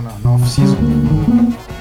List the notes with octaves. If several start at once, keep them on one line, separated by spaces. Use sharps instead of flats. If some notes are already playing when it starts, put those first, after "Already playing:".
B2
C#3 G3
D2 A#3
G1 D#3
A#3 B3